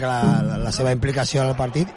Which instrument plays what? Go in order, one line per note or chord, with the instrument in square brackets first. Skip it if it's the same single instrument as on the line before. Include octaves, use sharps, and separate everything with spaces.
[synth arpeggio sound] D3 F3 G#3